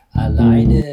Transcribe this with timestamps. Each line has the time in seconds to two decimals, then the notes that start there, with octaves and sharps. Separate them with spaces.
0.15 D1
0.39 A#2
0.65 C2